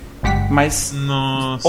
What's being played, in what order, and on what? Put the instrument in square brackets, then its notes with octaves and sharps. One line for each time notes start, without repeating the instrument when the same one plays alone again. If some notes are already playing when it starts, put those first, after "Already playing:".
[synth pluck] G1 G#3 G4 F#5 B6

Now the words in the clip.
Mas Nossa.